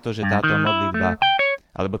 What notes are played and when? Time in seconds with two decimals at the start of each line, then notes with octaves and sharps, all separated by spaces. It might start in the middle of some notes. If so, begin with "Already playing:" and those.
0.23 G2
0.44 D#3
0.66 E4
0.94 A3
1.22 G5
1.39 C#5